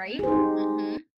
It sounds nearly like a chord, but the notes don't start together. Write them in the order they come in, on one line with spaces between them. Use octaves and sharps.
G#4 C5 D#4 G4